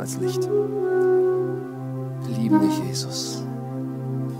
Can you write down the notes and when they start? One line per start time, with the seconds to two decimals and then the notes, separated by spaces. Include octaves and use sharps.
0.20 F#4
0.49 G#4
0.77 F#4
2.49 D#4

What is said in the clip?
als Licht. Wir lieben dich, Jesus.